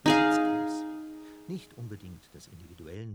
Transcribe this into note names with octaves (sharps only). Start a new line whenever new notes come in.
D#4 G#4 F5